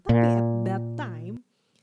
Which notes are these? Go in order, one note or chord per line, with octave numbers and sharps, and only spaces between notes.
A#2